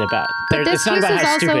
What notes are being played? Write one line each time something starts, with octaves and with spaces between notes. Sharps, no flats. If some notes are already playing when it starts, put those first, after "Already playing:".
Already playing: A#5 C#6 F6
G6
G6
G#6
G6
G#6
G#6 A#6
B6 C#7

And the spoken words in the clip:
about. But this case is also